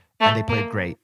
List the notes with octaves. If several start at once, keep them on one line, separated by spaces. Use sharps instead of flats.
A3
A#3